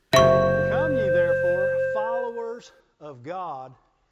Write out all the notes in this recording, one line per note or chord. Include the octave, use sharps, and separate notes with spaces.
F#1 C3 C5 E5 C#6